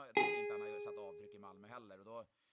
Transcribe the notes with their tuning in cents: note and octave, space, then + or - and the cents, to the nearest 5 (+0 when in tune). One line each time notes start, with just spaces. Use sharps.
G#4 -10